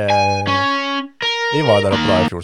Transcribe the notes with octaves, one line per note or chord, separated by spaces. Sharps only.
G#5
C#4
A#4
A#3 D#4